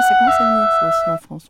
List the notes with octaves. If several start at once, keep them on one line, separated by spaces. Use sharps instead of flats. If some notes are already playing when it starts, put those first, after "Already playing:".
Already playing: F#5
E5